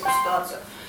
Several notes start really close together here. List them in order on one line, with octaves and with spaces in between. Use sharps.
C#6 G5 C6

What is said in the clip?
эту ситуацию.